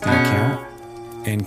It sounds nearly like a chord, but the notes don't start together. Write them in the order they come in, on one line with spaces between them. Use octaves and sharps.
G#3 B2 C#4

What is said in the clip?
the account, and